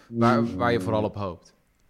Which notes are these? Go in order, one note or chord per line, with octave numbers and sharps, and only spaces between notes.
A#2
F#2